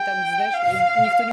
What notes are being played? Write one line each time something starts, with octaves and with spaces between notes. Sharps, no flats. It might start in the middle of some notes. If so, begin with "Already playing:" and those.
Already playing: G5
F5